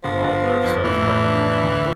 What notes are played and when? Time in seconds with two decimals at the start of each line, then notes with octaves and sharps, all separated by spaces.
0.03 G1 F3
0.24 G1
0.43 B3
0.64 F2
0.84 A2 E3
1.03 A1
1.23 D4
1.43 D4
1.63 D2